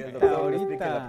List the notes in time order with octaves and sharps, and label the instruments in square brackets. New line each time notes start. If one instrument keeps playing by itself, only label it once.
[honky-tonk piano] G4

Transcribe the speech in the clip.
el ahorita, doctor me explique la ahorita.